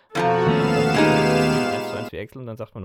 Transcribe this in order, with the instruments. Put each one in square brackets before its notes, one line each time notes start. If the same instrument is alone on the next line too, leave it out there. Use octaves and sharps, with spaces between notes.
[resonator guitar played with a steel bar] F2 F3 A#5 [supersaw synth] F#4 [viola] A4
[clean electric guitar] D#2 A3 C#4 [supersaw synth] B3 F5 E7
[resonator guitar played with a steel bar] A#2 G#3 D#4 [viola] G4